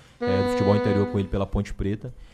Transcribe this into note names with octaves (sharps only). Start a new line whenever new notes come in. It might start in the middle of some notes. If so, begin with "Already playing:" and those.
B3